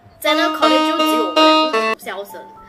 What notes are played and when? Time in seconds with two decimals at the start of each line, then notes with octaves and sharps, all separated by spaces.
0.26 D#4
0.62 D#4
0.99 D#4
1.37 D#4
1.73 A3